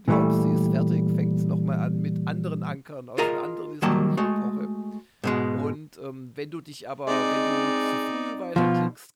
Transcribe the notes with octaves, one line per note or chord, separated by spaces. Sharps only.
A#2 E3 F#3 G3 A3
F4 G#4 A#4 D#5 A#5
D#3 F#3 G3 A#3 A5 A#5
G#3 A3 F#4
G#2 B2 G#3
G#3 C4 D#4 D5
B2 F3 F4